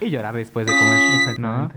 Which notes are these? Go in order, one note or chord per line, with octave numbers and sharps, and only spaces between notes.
C#4 F4 D#6 B6